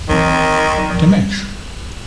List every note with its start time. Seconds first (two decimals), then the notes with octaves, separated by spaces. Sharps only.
0.09 D#3 E3 F#3 C4
0.78 F#3
0.90 F3